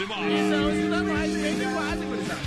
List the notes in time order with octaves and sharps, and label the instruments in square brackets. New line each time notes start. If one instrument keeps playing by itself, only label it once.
[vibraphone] G3 D#4 G#4 F5 D#6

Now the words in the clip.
embora. Então, escutando nós, bem de quase, gurizada.